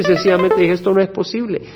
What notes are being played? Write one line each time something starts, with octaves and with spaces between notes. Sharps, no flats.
D5
E5
D#5
C5
A4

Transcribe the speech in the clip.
y sencillamente dije, esto no es posible.